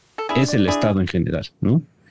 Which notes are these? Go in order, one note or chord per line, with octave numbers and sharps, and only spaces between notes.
A4
D4 E4 G#4
D5
D4 E4 G#4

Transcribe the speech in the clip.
Es el Estado en general, ¿no?